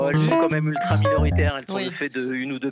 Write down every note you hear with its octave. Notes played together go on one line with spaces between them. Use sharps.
D#3
E4
D#3
F5
G#2
C#5
D#2
F2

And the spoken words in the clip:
Oh, elles sont quand même ultra minoritaires, elles sont le fait de une ou deux